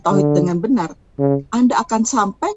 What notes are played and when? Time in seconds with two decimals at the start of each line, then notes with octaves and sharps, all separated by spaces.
0.11 D3
1.19 C#3